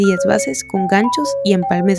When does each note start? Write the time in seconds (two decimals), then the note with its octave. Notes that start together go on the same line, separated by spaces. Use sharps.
0.04 F6
0.17 C#5
0.39 C#7
0.76 G5
1.04 B5
1.24 C#5
1.63 G5
1.79 C5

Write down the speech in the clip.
10 bases con ganchos y empalmes